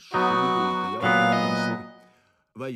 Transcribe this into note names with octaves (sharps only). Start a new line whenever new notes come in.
F#3 B3 D#4 F#4
A#2 F#3 B3 F5
D#5